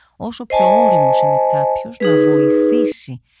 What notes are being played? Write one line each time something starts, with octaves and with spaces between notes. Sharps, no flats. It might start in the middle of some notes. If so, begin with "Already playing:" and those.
C5 D#5 G#5 A5
D#4 G#4 B4